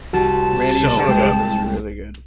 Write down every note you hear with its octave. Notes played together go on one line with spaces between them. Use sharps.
C2 C4 F#4 A5 E7
G#3 G5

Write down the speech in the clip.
It was Randy, you so should look it up. intense. It's really good.